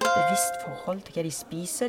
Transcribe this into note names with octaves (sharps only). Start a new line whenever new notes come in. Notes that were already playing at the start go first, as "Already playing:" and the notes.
C5 F5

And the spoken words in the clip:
Bevisst forhold til hva de spiser.